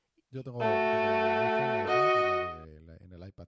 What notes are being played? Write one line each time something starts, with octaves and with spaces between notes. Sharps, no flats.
A3 F#4
F#4 D#5